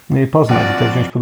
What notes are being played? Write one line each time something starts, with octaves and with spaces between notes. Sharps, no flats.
A#1 F2 F4 F#4 D5 F#5 F6 D7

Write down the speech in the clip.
poznać i też wziąć pod